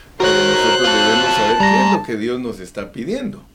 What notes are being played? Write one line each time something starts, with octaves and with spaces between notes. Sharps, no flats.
D#4 F#4 A#4 C5 C#5 F#6
F4 A4
A5
G3 G#5 A#5 A#6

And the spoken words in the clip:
eh, nosotros debemos saber qué es lo que Dios nos está pidiendo.